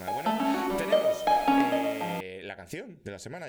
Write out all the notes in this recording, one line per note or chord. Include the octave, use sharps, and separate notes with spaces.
G#5
A3
C#4
F#4
G3
D#5
G#5
C#4
D#5
F3